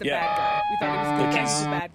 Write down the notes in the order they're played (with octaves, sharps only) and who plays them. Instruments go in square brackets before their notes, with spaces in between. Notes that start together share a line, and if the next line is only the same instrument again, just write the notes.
[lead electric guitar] D5 D#5 [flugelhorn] G#5
[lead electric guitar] D3 [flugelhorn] D4